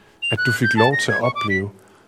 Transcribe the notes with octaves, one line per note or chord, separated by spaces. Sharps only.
F7
F#6
G6
A5
A#6
G#6
C#6
D6
B6